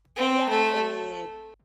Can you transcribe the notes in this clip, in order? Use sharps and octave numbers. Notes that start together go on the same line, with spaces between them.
C4
A3